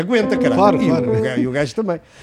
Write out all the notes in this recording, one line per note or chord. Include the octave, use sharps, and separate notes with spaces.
C4
B3
C4
C4
C4
B3
A3